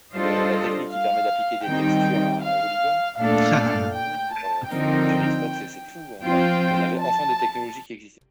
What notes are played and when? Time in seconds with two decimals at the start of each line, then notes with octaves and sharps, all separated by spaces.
0.13 G3 D4 F4 A4 C5 D#5
0.89 F5
1.66 D#3 G3 C4 D#4 G5
2.42 F5
3.18 A#2 A3 D4 A4 F5
3.94 G5
4.32 A5
4.70 D3 F3 C4 D#4 A#4 G5
6.22 F3 C4 F4 C5 G5
6.97 A5